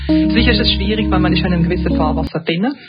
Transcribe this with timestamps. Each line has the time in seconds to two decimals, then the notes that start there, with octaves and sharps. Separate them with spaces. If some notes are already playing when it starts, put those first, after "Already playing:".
Already playing: C#2
0.09 F3 D#4
0.24 G#3
0.38 C2
0.54 G#3
0.70 C2
0.85 G#3
1.00 C#2
1.15 C#3
1.30 F3
1.45 C#2
1.60 F3
1.75 C#2
1.90 A#3 C#4
2.05 A#3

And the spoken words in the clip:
Sicher ist es schwierig, weil man ist in einem gewissen Fahrwasser drin